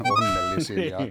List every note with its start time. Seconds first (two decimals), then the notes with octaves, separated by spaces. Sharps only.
0.05 G5
0.10 C#6
0.15 D#6
0.21 E5